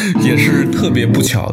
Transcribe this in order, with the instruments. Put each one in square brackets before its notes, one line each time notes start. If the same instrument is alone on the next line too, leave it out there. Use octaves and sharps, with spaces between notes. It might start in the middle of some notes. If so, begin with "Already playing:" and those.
[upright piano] A2 [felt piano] D3
[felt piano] F3 B3 E4
G2
E3 G3 C4